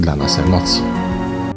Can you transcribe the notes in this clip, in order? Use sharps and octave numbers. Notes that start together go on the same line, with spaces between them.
F3 A#3 C#4 B5
A#2 F#3 C#4 A#5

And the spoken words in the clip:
dla nas emocji.